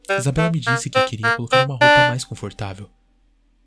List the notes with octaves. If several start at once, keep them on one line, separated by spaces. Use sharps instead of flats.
G3
A3
A#3
C4
A#3
C4
D4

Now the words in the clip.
Isabela me disse que queria colocar uma roupa mais confortável.